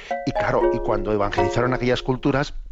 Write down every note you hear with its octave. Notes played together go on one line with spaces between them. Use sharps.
C#5 F5
D#5 G#5
F4 G#4 C#5
F4 G#4 C#5 F5 A#5